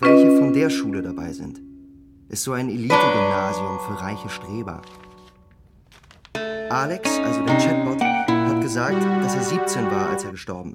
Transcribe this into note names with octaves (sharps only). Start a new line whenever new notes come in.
C#4 F4 B4 D#5
F#3 D4 B4
A3
C#4 D#4
C3 D#4
A#3 F#5 G5
A#2 E4
G3 F#4